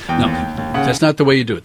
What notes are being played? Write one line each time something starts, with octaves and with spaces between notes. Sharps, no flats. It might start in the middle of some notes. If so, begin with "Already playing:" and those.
E2 G5
D#2
D#2
D#2
C#3 F#5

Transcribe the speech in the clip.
no, that's not the way you do it.